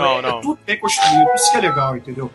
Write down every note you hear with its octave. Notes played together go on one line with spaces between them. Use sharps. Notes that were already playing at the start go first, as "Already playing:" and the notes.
A5
G5
F#5
B4
G#5
E6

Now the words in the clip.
Não, é, não. é, tudo bem construído. Isso que é legal, entendeu?